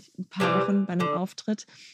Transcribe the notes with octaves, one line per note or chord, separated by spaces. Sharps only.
C3 E3 G3
D3